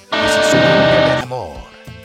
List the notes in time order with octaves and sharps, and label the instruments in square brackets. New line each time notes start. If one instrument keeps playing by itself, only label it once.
[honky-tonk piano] A3 [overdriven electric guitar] D4 D#4
[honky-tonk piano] E2 C3 G3